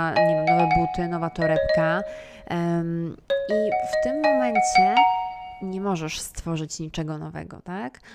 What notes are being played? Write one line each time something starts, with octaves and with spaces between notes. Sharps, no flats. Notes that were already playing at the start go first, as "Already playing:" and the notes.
D#5 G#5
F#5
G#5
F#5
D#5
C#5
D#5
C#5
D#5
F#5
D#5
D#5 G#5
F#5
F#5
F#5 A#5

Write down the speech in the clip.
nie wiem, nowe buty, nowa torebka. I w tym momencie nie możesz stworzyć niczego nowego, tak?